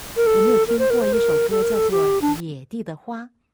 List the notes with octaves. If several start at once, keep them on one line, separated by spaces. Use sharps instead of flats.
A#4
A4
A#4
C5
A#4
C5
A#4
A4
A#4
A4
G4
D4